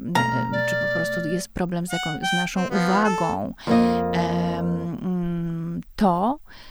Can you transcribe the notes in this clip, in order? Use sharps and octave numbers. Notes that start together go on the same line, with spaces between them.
B2 A3 A#5 F6
D5
F#5
G5
C4
F3 B3
A4
F2 A#3 D#5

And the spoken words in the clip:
czy po prostu jest problem z, jaką, z naszą uwagą, mm, to